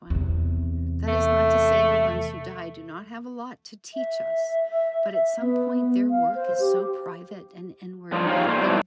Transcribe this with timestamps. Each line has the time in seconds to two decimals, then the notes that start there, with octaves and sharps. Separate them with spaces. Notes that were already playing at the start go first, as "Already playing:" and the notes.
0.10 E2 C3
1.07 A3
3.94 E5
5.40 B3
6.10 F5
6.35 C5
6.60 G4
8.12 G2 F3 F4
8.27 D#4 F4 G4 G#4 C#5 F5
8.46 A#2 A3 C5
8.62 F#3 G3 B3 D4 E4